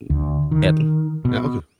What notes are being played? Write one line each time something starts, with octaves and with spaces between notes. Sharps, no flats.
D2
D#3
B2